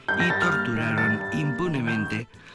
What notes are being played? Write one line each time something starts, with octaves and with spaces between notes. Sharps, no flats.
G2 G6
A#6
G2 A6
F6
A#3
D#3
G2 A6
G2
A#3
D#3
A1 G6